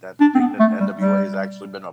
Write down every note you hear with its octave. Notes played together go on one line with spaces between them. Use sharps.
D4
C4
B3
A3
G3
G3